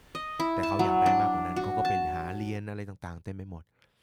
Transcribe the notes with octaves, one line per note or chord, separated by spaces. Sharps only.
D#5
E4
A5
F#3
D4
F#4
A5